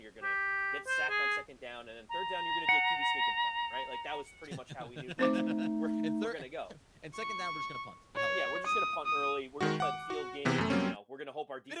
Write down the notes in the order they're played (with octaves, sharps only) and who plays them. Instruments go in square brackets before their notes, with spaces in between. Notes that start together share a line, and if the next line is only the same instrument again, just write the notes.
[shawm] G4
C5
G#4
[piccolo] A#5
[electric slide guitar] F#5
[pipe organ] A3 D#4 [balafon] C4 C5 D6
[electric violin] C#6
C#5
D#6
D#6
[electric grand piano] D#3 G#3 F#4
F#5 D6
F#4
C3 E3 B3
F#2 A3
F#3 G3 A#3 C4 C#4